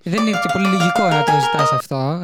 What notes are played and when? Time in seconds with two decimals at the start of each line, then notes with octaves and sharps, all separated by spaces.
0.18 D5
0.33 F5
0.49 F5
0.65 D5
0.80 F5
0.96 F5
1.11 A#4
1.27 G#5
1.43 A#4
1.59 D#5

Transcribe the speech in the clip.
δεν είναι και πολύ λογικό να το ζητάς αυτό.